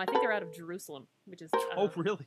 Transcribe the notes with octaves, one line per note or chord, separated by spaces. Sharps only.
A#4
A4 B4
A#4 C5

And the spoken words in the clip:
I think they're out of Jerusalem, which is uh, oh, really?